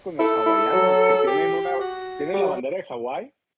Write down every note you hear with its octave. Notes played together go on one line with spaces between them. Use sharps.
E4 A4
E4
F#3
G4
F#4
G3
F#3